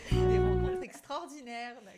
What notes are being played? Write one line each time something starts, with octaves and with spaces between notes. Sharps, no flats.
A#1 F#4